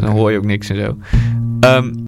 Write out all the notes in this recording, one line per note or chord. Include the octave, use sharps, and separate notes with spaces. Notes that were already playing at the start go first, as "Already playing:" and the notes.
Already playing: G#2
A#2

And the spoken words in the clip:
Dan hoor je ook niks en zo. Ehm,